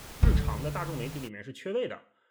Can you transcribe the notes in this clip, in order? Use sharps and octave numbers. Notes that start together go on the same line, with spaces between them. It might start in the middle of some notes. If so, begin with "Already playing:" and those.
D3